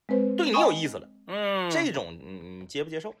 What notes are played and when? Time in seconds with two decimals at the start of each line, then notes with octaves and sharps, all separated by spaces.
0.09 G#3 C4 B4 C5
0.54 D#5 G5 G#5 B5 C#6 D#6